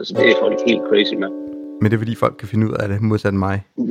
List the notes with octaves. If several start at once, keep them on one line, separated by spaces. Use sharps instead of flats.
D4 F#4 A4 C5 C#5 D#5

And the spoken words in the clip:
Altså, det er folk helt crazy med. men det er fordi folk kan finde ud af det, modsat mig.